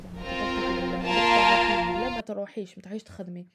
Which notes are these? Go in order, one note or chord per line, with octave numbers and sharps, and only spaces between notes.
C4 F4 A#4
A#3 F4 A#4 F5 A5
F4